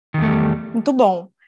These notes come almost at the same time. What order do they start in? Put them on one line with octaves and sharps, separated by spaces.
D#3 E2 A3 G3